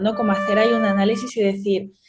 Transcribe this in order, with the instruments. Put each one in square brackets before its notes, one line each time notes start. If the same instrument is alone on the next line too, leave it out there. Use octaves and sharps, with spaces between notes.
[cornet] D5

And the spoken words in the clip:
¿no? Como hacer ahí un análisis y decir,